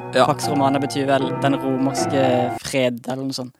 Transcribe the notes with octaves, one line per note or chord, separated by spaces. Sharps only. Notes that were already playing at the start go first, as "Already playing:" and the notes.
Already playing: B2 F#3 G#5
A#2 F3 F5 G5
C3 E3
F5
A2 F3 E5 F#5
F5 G5